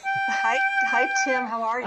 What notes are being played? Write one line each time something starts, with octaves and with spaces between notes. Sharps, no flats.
G5